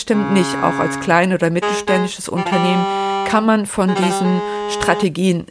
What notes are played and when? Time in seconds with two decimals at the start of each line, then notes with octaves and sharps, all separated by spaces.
0.13 C#3
1.62 G#3
1.87 G#3
2.37 G3
2.45 F3
2.52 G3
3.88 G#3
3.95 G3
4.02 F3
4.10 G3
4.24 G#3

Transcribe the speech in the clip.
stimmt nicht. Auch als klein- oder mittelständisches Unternehmen kann man von diesen Strategien